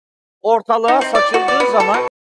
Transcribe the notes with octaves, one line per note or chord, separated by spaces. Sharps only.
D#4
C4
D5
F#4
D5
B3
A4
B2